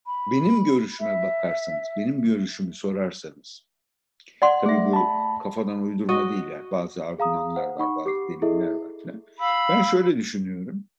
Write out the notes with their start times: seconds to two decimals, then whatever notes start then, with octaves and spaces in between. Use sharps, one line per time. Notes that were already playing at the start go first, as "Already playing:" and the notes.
0.07 B5
1.00 E5
4.42 D5 F#5 C6
4.66 A3 G#4 E5
4.93 A5 B5
6.09 F#4 D#5
7.18 G#4 F5 A#5 D#6
7.56 C5 F#5
7.79 D#4 F#5 B5 C#6
8.06 G4 D6 C7
8.42 E4 G#4 A4 D#5 E5
9.40 F5 B5 E6